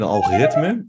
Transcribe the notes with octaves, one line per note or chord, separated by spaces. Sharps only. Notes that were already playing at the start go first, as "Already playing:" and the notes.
G#5
G5
F5
D#5
E5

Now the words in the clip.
een algoritme.